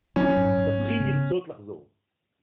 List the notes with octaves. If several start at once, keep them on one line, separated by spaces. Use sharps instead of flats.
F#3 C#4
G#2
G#2
B3
C#3